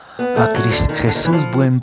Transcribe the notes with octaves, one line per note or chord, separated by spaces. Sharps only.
B3
A3
F#3
D3
D#3
D3
D#3
E3
F3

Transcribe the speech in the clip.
a Jesús buen